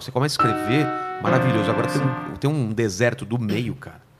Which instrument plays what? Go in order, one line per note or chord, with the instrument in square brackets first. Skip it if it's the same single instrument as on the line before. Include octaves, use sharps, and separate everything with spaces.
[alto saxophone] D#4 [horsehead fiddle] F#4 [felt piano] E6
[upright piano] G#1 F3 [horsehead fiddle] D4 [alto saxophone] C5